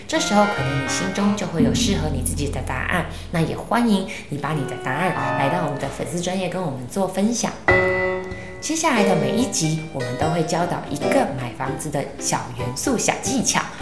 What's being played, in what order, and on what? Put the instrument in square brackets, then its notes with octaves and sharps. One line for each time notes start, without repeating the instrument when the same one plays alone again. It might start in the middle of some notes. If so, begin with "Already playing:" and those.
[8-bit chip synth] F3 [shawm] F5
[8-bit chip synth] A#4 F#5 G5
[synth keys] F2 C3 [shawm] D#4
[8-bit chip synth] C#4 G4 [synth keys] E6
[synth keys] G6
[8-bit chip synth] G#3 A3
[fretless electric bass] F1 A#3 C4
[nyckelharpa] F#4 F#5
[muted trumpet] A5
[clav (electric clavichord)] A#2 C#3 [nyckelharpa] D#5 F#5
[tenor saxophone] F#3 [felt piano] B6
[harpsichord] G3 G#3 A#4
G5
B4 D#5
F4
B2 G3 E4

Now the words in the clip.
这时候，可能你心中就会有适合你自己的答案。那也欢迎你把你的答案来到我们的粉丝专业跟我们做分享。接下来的每一集，我们都会教导一个买房子的小元素、小技巧。